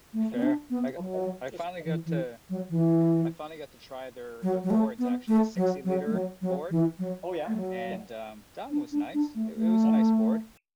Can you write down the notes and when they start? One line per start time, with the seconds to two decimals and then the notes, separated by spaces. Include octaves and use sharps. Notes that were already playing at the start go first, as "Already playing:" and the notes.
0.13 A3
0.34 B3
0.42 D4
0.70 B3
0.99 F#3
1.85 E3
2.06 E3
2.50 F#3
2.70 E3
4.43 F#3
4.64 F#3
4.70 A3
4.99 B3
5.28 A3
5.56 F#3
5.84 F#3
6.06 A3
6.13 F#3
6.42 F#3
6.70 E3
6.99 F#3
7.47 A3
7.56 F#3
8.71 D4
8.92 D4
9.14 D4
9.35 A3
9.56 A3